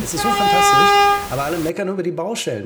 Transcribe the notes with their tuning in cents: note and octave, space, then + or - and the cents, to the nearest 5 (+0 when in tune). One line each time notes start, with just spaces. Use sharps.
G#4 -45